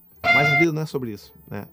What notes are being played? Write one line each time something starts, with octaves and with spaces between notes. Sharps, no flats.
F5